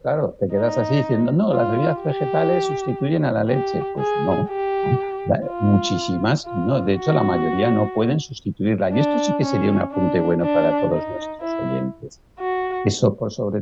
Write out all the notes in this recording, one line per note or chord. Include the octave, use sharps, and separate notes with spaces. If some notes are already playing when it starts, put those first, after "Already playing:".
D#4
F4
G4
G4
G#4
G4
F4
F4
F#4
D4
C#4
D4
D4
D#4
E4
F#4